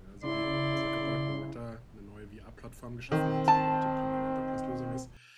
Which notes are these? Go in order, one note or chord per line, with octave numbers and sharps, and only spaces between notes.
C#3 E4 D5 C6
D#3 C4
A5